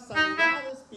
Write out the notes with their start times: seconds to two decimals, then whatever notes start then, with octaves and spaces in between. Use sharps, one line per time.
0.16 D#4
0.38 E4